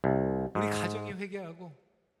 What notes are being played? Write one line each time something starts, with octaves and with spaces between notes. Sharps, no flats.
C2
G#2